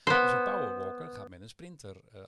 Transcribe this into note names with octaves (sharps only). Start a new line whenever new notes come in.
B3 C5